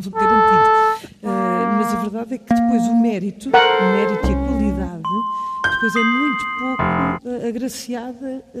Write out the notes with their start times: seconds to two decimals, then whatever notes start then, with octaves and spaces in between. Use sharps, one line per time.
0.15 A4
1.26 A#3
2.51 A#3
3.54 A4 A#4 C5 F#5
4.24 C2 C#4
5.05 C6
5.64 G6
5.96 D#6 C7 F#7
6.79 F1